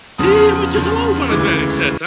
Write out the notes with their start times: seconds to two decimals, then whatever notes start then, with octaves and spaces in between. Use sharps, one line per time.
0.18 E2 C#3 F3 D#6
0.74 E2 C#3 F3
1.29 D2 C#3 E3 G#3 D6